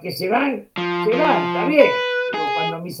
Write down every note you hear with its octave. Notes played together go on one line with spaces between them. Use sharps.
F3
F3
B4
G#4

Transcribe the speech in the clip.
que se van, se van, está bien. Digo, cuando mis